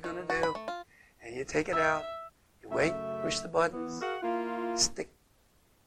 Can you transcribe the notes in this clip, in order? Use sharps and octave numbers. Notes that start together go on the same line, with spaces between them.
D#3
F#4
B5
A3
F4
E5 E6
F#2 C#3 A3 E5
E3 B3
F#4 G#4 A#4 F5 F#5
A#3 E4 F4